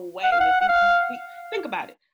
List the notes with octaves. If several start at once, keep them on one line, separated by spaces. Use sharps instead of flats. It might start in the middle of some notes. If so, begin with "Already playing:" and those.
F#5
F5
F#5
F#5
F5